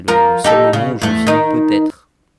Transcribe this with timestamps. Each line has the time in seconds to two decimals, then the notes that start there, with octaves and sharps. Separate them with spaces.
0.08 F3 A#4
0.44 D#4 G4 A4
0.73 C#3
1.01 E2 A3
1.27 D#3 D#4